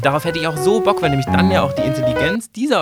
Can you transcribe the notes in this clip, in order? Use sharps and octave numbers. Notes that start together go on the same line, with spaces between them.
C5
B4
F#4
F5
F#2
C#5
D#4
D#4
B4